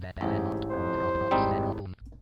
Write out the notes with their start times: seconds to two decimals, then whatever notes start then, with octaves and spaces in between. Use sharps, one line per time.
0.21 A1 G#2 E4 G4 C#5
0.71 F2 C5
1.31 G#1 G3 C4 D#4